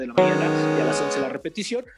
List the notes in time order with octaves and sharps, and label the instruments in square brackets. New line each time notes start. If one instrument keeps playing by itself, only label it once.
[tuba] D#3 [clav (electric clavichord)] F#3 [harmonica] G#3 B3 C#4 [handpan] C#5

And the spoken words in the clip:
de la mañana y a las 11 la repetición,